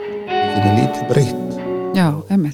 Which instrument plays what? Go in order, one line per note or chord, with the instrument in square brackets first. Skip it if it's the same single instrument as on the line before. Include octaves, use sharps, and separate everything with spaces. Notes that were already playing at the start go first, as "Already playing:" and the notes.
Already playing: [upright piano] G#4
G#3
[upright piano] G#3 [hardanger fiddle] F#4
[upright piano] D4
A3
D4
B2
F#3
C#4
F#4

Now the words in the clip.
við getum lítið breytt. Já, einmitt.